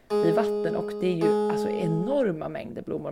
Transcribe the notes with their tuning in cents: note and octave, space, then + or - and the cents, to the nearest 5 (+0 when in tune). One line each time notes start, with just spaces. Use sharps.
G#3 +0
G#3 +15